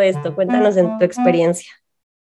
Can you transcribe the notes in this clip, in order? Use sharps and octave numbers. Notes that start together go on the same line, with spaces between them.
D3
B3
A3
B3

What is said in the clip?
esto. Cuéntanos en tu experiencia.